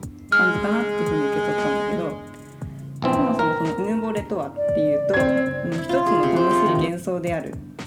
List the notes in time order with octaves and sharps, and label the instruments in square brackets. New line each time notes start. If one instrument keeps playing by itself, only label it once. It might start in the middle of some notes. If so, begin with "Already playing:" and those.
[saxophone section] G#3 [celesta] F6
[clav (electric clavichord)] A#1 E3 C4
A#4
[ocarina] D5
[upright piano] C4 G#6
[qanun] E4
F4
G#4
C3
C5
F3
D#3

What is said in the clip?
感じかなっていうふうに受け取ったんだけど、でそもそもそのうぬぼれとはっていうとあの一つの楽しい幻想である。